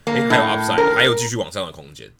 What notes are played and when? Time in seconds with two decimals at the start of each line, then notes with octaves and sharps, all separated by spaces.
0.07 A#3
0.30 A2
0.78 A#4